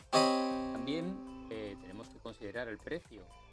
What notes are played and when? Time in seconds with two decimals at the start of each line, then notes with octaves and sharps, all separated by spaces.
0.13 C4 G4 C#5 D#5 G#5 B5